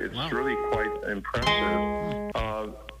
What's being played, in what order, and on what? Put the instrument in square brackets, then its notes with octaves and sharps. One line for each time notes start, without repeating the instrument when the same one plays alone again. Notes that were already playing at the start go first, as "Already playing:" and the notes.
[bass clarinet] G#4
[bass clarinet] C#2 [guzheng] G#3 C6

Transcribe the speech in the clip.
It's wow. really quite impressive. Hmm. Uh,